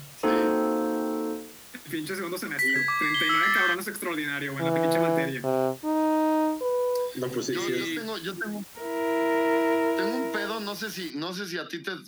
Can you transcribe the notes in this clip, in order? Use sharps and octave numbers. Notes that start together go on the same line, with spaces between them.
A#3 C4 D#4 F#4 A4 C5
B6
G#6
D6
C7
G7
E6
A6
G6
E3
C3
D#4
B4
E4 A#4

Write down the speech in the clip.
Sí. El pinche segundo semestre. güey. 39 cabrones extraordinario, güey, en la pinche materia. No, pues sí, yo, sí. yo tengo, yo tengo, tengo un pedo, no sé si, no sé si a ti te,